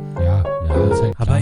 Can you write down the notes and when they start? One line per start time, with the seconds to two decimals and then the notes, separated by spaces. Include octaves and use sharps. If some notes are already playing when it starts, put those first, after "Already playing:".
Already playing: D3 G3
0.16 C5
0.45 C#5
0.70 C5
0.74 C#3 F3 G#3 B4
0.91 A#4